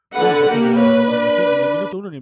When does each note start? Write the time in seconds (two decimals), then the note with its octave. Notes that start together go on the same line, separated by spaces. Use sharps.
0.13 D3 B4 F#5
0.47 A#3 G4
0.77 B4 C#5
1.08 D4